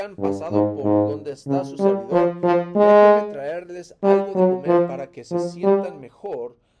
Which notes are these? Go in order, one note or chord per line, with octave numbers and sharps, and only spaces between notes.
G2
G#2
G#2
C#3
G3
F3
F3
G#3
G3
F#3
F3
F3
G3